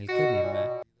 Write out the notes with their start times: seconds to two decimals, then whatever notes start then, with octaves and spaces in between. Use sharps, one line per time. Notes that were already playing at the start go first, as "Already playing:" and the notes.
0.09 B2 F#4
0.32 B2
0.43 A#2
0.53 B2